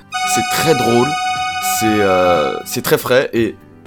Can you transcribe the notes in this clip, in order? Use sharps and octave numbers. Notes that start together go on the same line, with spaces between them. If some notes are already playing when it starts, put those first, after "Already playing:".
F#5 D#6